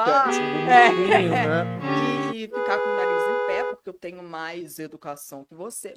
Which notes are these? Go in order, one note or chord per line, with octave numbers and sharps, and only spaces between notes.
B3 G4 G#4
F#4 G#4
A#2 F3
D3 C#4 G4
G#4 B4